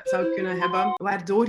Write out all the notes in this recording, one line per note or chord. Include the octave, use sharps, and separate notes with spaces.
C5
E4
F#4
C6
F#5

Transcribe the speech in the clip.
zou kunnen hebben, waardoor